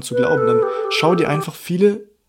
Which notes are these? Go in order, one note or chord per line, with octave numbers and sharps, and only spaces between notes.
B4
A4
G4
A4
G4
A4
G4
A4
G4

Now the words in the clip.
zu glauben, dann schau dir einfach viele